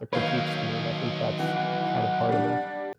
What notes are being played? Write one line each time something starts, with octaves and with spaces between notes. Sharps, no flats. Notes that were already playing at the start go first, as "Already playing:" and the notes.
D#3 F#3 A#3 D#4 B4 C#5 F5 G6
E3 F#5
G3 D4